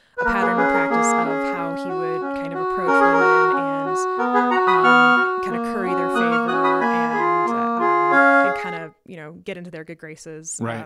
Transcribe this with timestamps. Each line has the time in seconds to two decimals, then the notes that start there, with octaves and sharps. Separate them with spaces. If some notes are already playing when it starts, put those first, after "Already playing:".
0.18 B4
0.25 A#3 A#4
0.41 G#4 B4
0.57 C#4 G#4 B4
0.74 A#4
0.90 A#3 G#4
1.23 C#4 G#4
1.56 C#4
1.89 F#4
2.21 C#4
2.54 F#4
2.87 C#4 A#4
3.00 G#4
3.13 A#4
3.20 F#4
3.53 C#4
3.85 F#4
4.18 B3 A#4
4.34 G#4 B4
4.51 F#4 F#5 A#5
4.67 B5 D#6
4.83 B3 C#6 F6
5.17 F#4
5.49 A#3
5.82 C#4 F#4
6.15 A#3 D#6 F#6
6.31 C#6 F6
6.47 F#4 D#6 F#6
6.52 C#4
6.64 B5 D#6
6.80 A#3 G#5 B5
7.13 F4 G#4
7.46 A#3
7.79 F4 G#4
8.11 C#4 C#5 F5
8.44 G#4